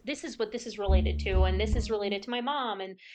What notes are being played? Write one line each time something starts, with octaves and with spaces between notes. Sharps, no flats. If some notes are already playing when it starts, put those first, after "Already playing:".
D2 A3
D2 G#3
G#3